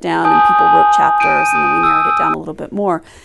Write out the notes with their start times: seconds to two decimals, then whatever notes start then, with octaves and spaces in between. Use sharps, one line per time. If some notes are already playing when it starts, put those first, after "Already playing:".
0.25 G#5 A5 D#6 G6
0.59 G#5
1.20 G6 D7 D#7
1.55 D#6
1.83 E6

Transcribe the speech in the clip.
down and people wrote chapters and then we narrowed it down a little bit more